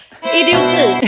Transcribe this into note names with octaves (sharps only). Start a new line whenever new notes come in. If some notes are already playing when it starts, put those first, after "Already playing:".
E4 C5
B2 D4 F#4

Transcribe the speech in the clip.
Idioti!